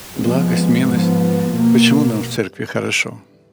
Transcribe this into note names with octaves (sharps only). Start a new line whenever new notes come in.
F2 F3 G#3 B3
G#2 F3 B3
B2 A#3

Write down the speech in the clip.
благость, милость. Почему нам в церкви хорошо?